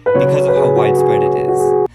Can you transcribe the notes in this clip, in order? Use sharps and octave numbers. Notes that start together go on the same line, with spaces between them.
B4
C#3 F#3 C#5
B4
G#4
F#4
G#4
G#4
F#4
G#4